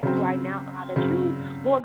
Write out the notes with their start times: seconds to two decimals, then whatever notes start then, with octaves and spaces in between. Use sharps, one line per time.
0.03 C#3 F#3 C4
0.96 C#3 F#3 C4